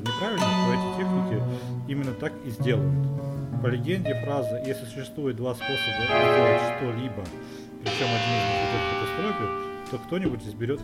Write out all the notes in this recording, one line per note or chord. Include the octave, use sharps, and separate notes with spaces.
B4
F#3 D#5 A5 B5
B2
C#3
C#3
A#2
D#5
C#5 G5
B2 F4 G#4 D5 E5
G4 F5